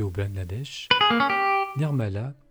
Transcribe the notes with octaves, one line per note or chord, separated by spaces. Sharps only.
B4
G#4
A#3
C#4
G4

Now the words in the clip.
au Bangladesh, Nirmala,